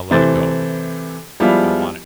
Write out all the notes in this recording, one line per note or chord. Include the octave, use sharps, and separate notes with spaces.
C3 E3 A3 C5 A6
F3 G3 G#3 B3 E4 F4